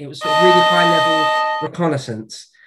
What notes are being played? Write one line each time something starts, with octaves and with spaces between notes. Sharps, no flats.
D#5 A5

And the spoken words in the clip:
It was sort of really high level reconnaissance,